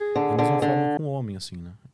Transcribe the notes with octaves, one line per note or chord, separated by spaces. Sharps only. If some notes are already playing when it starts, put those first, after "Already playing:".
Already playing: G#4
D3
D3
D3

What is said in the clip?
E a mesma forma com o homem, assim, né?